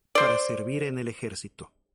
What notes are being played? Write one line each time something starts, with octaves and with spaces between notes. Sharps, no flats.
C5 D5